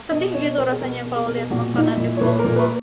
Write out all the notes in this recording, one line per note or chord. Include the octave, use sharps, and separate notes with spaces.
B2 D#5
B2 C#5
B2 A#4
G#4
B2 A#4
B2
G#4
B2 A#4
G#4
A#2 F#4
A#2 D#4
E4
A#2
C#5
A#2 B4
A#4
A#2
B4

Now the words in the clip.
sedih gitu rasanya kalau lihat makanan dibuang-buang